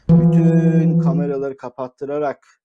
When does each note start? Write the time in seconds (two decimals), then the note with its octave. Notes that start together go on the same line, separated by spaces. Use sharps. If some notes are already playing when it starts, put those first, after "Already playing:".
0.09 E3 F3